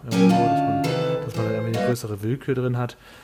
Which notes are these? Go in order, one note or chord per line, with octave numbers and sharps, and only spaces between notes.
F#3 C#4 G4 A#4 G#5
D2 D#3 C#4 D4 F4 A5
C3 D#3 E3 A4 B4 A5
E3 C5
G3 A#3 F#4 B4 D#5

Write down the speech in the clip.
Irgendwie so, dass man, dass man da irgendwie eine größere Willkür drin hat.